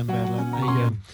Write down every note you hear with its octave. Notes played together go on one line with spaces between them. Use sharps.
F#3 F#5
F#5
C#4 G#5
A#5
C#6
C#4 C6